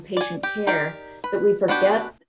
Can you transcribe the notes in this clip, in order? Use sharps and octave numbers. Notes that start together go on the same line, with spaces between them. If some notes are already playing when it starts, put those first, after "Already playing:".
D5 G#5
G4
D#4 G4 A#4 D5
B4
B3 D4 F#4 G4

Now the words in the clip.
patient care that we forget